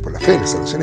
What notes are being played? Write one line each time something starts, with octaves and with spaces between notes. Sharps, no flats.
D3 F#4 B5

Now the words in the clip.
por la fe, la salvación